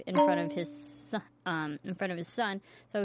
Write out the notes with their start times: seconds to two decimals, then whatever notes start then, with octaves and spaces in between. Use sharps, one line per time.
0.15 D4 D5 A#5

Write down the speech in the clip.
in front of his son, um, in front of his son. So